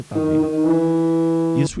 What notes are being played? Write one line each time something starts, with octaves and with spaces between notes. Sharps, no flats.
D#3
D#3
E3